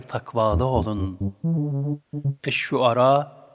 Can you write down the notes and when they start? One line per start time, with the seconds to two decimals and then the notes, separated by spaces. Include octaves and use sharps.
0.52 E2
0.75 E2
0.98 F#2
1.20 G2
1.44 E3
1.57 D3
1.71 C#3
1.84 D3
2.13 D3
2.24 C#3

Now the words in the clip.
takvalı olun. Eş-Şuara